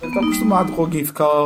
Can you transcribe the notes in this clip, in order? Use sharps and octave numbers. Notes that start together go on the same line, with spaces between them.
B3
A#3
D#4
G3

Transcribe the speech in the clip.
Ele tá acostumado com alguém ficar